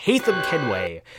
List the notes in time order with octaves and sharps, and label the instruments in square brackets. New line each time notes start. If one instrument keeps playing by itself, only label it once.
[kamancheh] G4 F#6 [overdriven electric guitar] B4 C#5